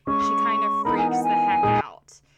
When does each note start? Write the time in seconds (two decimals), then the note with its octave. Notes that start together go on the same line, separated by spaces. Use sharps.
0.07 G#3 C#4 G#4 C#6
0.85 E3 B3 D#4 A#4 B5
0.98 G#5
1.11 F#5
1.24 G#5
1.63 A#2 G#3 D#4 G#4